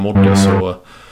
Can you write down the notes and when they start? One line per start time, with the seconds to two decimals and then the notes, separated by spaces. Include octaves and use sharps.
0.15 G2